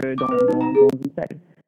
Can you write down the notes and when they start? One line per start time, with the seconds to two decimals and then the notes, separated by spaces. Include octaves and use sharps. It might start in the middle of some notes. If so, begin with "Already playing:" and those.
0.18 D6
0.31 B4
0.48 D#4
0.61 A#5
0.75 G#4